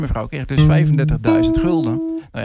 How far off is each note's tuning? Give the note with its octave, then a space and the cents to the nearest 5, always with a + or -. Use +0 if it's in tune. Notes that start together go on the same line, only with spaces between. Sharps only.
D#3 -40
E4 -25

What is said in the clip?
mevrouw kreeg dus 35.000 gulden. Nou